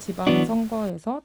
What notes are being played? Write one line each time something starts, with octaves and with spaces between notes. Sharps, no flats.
E3 B3 D4 F#4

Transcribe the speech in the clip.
지방선거에서